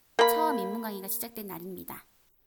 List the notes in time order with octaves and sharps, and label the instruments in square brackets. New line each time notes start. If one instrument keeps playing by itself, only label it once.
[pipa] A#3 B5